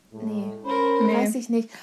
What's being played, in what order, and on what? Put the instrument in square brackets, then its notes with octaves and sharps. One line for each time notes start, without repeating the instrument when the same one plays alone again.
[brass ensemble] A2 G#3
[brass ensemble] C#4 [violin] A#4 C5 [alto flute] B5